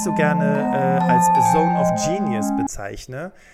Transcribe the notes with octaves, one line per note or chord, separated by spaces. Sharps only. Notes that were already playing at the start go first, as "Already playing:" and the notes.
Already playing: G#3 A5
F3
G#3
B3 A#5
F3
F3 A5
F3
G#5
F3 G5
G#3
G#3
G#3
C#4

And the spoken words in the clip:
so gerne äh, als Zone of Genius bezeichne,